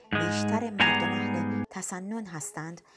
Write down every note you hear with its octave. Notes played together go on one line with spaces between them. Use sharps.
G#2 G#3
G#2 G3 B3 G#4 G#5 A#5